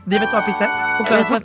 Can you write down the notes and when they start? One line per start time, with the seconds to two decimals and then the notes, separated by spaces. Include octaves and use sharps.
0.12 A3 D4 F#4 B4 D5 G5
0.35 F#5
0.58 F#5
0.80 F#5
1.04 E5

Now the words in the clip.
De vet hva pizza er? Forklar fort.